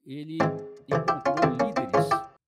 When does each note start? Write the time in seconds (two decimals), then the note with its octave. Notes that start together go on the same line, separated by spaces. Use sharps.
0.40 G#2 E3 G#3 C4
0.92 F2 C3 E3
1.08 E4 G4
1.26 C#4 F4
1.37 F4
1.42 F2 C3 E3 C4 E4
1.60 A#3 C#4
1.76 C4 E4
1.94 G#2 E3 C#4 F4
2.11 E4 G4